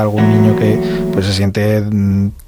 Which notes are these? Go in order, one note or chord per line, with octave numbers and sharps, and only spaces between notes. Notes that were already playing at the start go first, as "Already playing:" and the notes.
E3 F#3 A3 A#3 F#4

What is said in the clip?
algún niño que pues se siente mm,